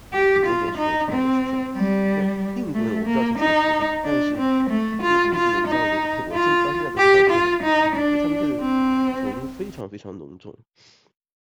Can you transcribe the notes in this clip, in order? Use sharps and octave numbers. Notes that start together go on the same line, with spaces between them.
G4
F4
D#4
C4
G3
A3
A#3
D#4
D4
C4
A3
F4
F4
D#4
F4
G4
F4
D#4
D4
C4